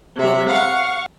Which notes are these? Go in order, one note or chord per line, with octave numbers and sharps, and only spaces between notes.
C3 E5
F5 F#5 C#6